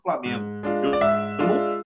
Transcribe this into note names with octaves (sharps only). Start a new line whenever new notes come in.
G#2
G#3 D4 F4
D5
G#2 E5
G#3 D4 F4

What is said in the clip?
Flamengo. Eu, eu não